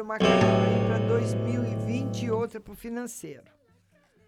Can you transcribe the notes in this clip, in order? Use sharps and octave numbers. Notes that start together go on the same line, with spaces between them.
B1 C3
A2